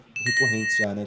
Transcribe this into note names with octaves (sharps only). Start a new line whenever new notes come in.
E7
A#6
A#6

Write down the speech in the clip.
recorrentes já, né?